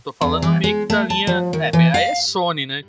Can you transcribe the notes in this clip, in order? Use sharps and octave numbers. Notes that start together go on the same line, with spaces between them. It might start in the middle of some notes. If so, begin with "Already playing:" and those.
E2
E3
G#3
A3
A5
F3
D#3
E3
F5